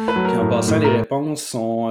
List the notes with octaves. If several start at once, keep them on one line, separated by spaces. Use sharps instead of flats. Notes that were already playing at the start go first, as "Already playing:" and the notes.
Already playing: A3
B4
F#3
A#4
A2
A2
A#4